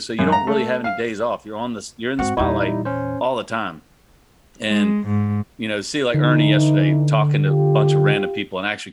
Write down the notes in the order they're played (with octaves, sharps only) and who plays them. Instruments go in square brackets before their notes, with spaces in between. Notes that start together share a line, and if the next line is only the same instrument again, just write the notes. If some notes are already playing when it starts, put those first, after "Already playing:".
[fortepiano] F#2
A#5
A3
F5
[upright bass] G#2 [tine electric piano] C4 F#4 F#5
[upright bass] E2 A#2 [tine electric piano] G3 D#4 E4
[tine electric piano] C#4 C5
[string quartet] G#3
G#2
[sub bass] D3 [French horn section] E3 D#4
[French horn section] F4 G4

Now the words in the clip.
So you don't really have any days off. You're on this, you're in the spotlight all the time. And you know, see like Ernie yesterday talking to a bunch of random people and actually